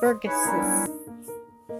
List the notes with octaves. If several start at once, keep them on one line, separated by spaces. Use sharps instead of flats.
D#4 E4 G#4 B4 C#5
F#3 G3 B3 C#4 D4 E4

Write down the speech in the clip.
Burgesses.